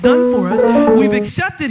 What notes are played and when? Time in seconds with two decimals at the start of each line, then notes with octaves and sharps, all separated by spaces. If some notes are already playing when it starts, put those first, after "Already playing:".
0.04 B3 B4
0.51 A3 A4
0.58 B4
0.63 A#3 A#4
0.75 D4 D5
0.87 A3 A4
0.99 G#3 G#4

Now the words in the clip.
done for us. We've accepted